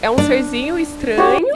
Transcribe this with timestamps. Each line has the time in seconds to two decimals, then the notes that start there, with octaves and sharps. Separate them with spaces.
0.18 D4
1.17 F#4 G4 C#5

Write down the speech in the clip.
é um serzinho estranho